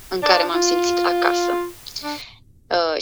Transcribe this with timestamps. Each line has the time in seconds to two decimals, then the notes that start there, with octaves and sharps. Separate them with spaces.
0.22 D4
0.54 F4
2.03 D4